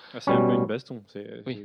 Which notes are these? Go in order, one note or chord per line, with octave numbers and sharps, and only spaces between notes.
B2 G3 C#4